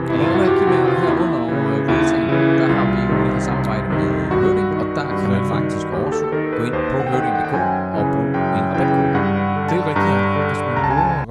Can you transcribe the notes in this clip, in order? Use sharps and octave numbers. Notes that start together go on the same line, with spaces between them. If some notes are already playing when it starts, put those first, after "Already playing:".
Already playing: F2 C3 E3
E4
F2 F4
F#4
G4
C3 E3 F#4
F4
F4
D#2 E4
C#3 E3
D#2 E4
C#3 E3 E4
C2 F4
C3 D#3
C2
C3 D#3
G2 F#4
D#3
G2
D#3
D#2 G4
A4
A4
D#3 A#4
B4
D#2 C5
F#5
G5
D#3 F#5
G5
F#5
G5
F#2 G#5
C#3 E3
F#2 G5
C#3 E3 G5
G2 F#5
D3
A5
G2 A#5
D3
C#2 A#5
A5
G#5
A5